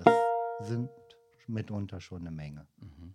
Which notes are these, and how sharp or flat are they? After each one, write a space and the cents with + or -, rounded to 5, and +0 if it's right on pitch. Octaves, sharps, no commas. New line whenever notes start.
A#4 +0 F5 +0